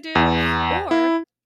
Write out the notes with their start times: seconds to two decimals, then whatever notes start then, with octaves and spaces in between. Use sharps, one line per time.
0.15 E2
0.91 E4